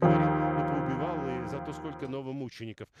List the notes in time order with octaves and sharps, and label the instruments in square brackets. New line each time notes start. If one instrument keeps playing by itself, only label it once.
[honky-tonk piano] D#2 F3